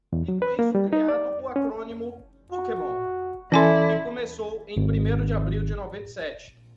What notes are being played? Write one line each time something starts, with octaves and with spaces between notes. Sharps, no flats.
E2
F#3
B4
A#3
G3
D#4
D5
C#4
F#4
E3 C#4 E4 A4 D5 G#5 C6
G#1